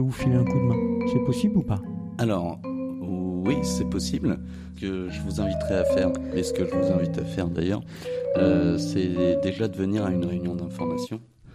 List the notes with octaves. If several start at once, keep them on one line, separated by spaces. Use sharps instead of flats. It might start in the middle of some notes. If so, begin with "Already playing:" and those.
F2 D3 F#3 C4 C5
B3 B4
A#3 A#4
B3 B4
G#2 F3 G#3
C4 C5
D#2 D3 F#3 B3 B4
D#2 D#3 G#3
E5
D#5
D5
C#5
C4 C5
A#4
B4
C5
G#2 E3 G3 C#4 C#5
B4
C5
C#5
G#2 E3 G3 D4 D5
C#4 C#5
A2 F#3 C4 C5
B3 B4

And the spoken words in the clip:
vous filer un coup de main. C'est possible ou pas? Alors, oui, c'est possible. Que je vous inviterai à faire, et ce que je vous invite à faire d'ailleurs, euh, c'est déjà de venir à une réunion d'information.